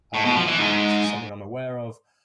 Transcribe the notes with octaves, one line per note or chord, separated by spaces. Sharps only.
A2
B2
F3
E3
G#2